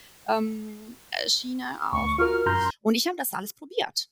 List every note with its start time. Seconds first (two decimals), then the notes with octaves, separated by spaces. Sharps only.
1.93 D2 C#6
2.18 F4 F#4 A#4 F6
2.46 F#2 A#5 C6 G6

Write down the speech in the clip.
ähm, äh, Schiene auch. Und ich habe das alles probiert.